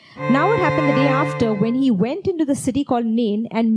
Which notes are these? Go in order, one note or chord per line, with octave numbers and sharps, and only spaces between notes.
D3 C5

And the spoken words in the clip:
now it happened the day after when he went into the city called nain and